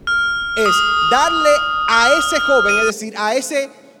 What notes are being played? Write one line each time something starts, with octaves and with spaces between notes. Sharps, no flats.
F6
D#6
F6
D#7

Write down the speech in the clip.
es darle a ese joven, es decir, a ese